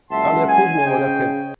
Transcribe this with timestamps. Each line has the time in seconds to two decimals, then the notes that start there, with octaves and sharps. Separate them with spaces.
0.11 F#1 C#2 E5 F#5 A5 C6
0.48 G#5
0.86 C#3 C5 D#5 G5